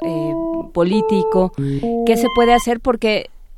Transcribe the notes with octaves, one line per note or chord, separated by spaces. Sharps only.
E4
A4
C#3
A#3
C6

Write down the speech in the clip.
eh, político, qué se puede hacer, porque